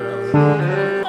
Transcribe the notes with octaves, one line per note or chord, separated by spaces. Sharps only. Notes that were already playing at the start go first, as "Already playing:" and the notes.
Already playing: G3
D3 G#3
F3
F#3
G3